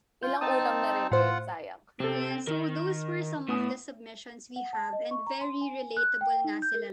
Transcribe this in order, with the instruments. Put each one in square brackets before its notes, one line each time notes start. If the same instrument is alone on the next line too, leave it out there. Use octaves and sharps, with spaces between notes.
[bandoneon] F4 [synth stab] G6
[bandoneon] C4 D#4 A5 [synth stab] D#6 A6
[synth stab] A2 C5 [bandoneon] F4 F#5
[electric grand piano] C3 A4 [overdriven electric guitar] C4
[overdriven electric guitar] D#3 [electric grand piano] A#4
[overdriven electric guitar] A2 [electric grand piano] B3 D#6
[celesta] F#5
A5
D#5
C#6
A#5
C6
G#5
F#6
G5
D#4
G6
A#4